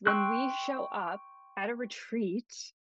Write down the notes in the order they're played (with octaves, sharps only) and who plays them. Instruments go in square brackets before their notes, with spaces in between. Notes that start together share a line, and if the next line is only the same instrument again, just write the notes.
[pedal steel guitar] G5 C6 C#6 E6 F#6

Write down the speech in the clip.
When we show up at a retreat